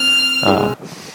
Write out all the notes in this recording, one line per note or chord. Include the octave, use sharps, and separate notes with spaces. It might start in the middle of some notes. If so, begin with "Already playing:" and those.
Already playing: C4 F6
G#3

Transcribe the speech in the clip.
Uh,